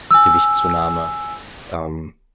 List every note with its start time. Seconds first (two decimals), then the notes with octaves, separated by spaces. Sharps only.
0.11 G#5 E6